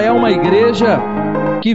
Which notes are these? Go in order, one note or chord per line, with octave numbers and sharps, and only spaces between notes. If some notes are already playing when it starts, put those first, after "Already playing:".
Already playing: A#2 F5
F3
G#5
F3
G#2 A#5
G#2 D#6
G#2 A#5
G#2 G#5
D#3 D#5
D#3 C5
C5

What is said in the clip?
é uma igreja que